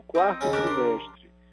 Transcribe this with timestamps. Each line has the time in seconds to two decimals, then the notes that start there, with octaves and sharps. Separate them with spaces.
0.15 C4 D4 D#4
0.41 D#2 C#3 C#4
0.53 D4 G4 A#4
0.67 C6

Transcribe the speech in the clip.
quarto trimestre